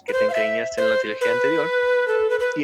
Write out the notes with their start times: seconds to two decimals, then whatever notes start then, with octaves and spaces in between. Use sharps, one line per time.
0.08 B4
0.13 C5
0.30 F5
0.34 E5
0.78 C5
1.21 B4
2.08 A4
2.30 B4
2.40 B4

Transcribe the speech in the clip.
que te encariñaste en la trilogía anterior. Y